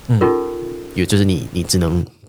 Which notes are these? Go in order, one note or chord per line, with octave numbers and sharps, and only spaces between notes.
C#4 D#4 F4 G4 A4 A#4